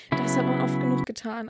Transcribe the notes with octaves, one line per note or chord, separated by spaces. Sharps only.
C#3 F#3 B3 E4